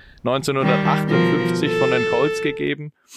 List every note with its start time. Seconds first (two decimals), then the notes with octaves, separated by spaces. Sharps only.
0.61 D#3 G3
1.07 B2 F3 A#4
1.65 A4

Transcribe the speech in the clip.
1958 von den Colts gegeben.